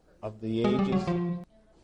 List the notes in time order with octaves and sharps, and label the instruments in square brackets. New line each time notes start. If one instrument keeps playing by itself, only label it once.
[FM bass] G#3
G3
F#3
F3